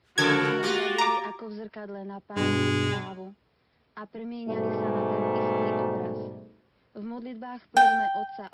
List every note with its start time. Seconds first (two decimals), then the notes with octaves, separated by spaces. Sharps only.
0.18 C#3 F3 F#4 A4 A#4 G#6
0.63 A#3 F4 G4
0.98 A#5 D6
2.36 G2 B2 G#3
4.48 G#2 B2 G3 A3
7.77 G5